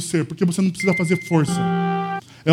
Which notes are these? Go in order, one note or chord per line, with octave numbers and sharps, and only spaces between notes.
C7
F3 G4